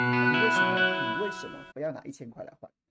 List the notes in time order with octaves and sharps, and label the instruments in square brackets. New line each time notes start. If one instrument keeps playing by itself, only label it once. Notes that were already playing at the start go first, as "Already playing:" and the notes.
Already playing: [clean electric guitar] B2 [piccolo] F#6
[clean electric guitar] B3
E4
F#3
E4